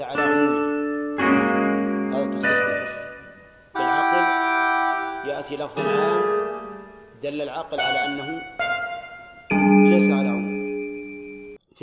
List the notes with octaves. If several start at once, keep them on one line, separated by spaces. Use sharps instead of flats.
D4 A4
G#3 A#3 C#4 F#4 G#4
B4 D5 D#5
E4 G4 F#5 G5 D6
G3 A3 A#3 G#4
F#5
F5
G3 D4 G#4 D7 D#7